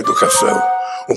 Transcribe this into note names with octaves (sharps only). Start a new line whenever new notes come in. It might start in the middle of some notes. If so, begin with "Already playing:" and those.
D6
D#6
C5
A#5
F#5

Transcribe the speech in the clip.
educação, um